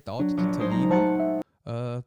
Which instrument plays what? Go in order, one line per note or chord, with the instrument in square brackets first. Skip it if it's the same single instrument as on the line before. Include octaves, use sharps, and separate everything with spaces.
[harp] F#3 [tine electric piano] D4
[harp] A#1 F#3
G#3 D#4 C5
A#5
[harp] A3 F#5 A6 [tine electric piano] C5 A5
[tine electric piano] E5